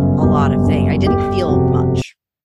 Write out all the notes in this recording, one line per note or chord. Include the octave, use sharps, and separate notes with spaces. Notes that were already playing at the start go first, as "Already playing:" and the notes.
Already playing: G1 F#2 C#3 B3 C#4
G1 G4
F#2 C#3
G1 G4
F2 C3 F#4